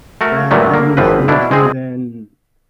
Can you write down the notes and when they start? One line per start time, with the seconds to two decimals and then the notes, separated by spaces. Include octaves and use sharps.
0.21 A3 F#4 A#4
0.51 G2 A#2 D3 D#3 F#3 A3
0.74 A#3
0.97 G#1 F#2 F3 C4 B4
1.28 B2 D4 E4
1.51 G#3 C4 G#4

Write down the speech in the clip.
that that means more to me than